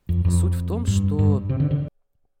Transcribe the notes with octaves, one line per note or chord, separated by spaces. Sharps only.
F2
F2
G2
G2
C3
D3
D3